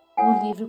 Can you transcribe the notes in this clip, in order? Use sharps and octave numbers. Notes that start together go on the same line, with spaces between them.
E4 A4 C#5 F#5 G#5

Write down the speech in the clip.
no livro